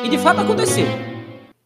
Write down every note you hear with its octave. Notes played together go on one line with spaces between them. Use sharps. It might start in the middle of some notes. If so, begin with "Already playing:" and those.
Already playing: B3
G2
G#2
B2
A#2 C#4
A2 C4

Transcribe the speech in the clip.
E de fato aconteceu.